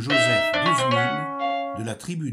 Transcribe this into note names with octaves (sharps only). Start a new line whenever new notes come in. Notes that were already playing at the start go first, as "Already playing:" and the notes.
D#4 E5
D4
C#4
C4
C#4
F#5
F5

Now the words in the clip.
Joseph douze mille, de la tribu